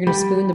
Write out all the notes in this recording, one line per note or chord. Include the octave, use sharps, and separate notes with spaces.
G3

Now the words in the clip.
going to spoon the